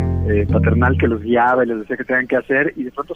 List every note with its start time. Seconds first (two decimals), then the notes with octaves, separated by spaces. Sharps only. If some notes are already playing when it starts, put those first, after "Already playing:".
Already playing: F1 F2 C3
0.49 F2 D#3 G3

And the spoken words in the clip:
eh, paternal que los guiaba y les decía que tenían que hacer y de pronto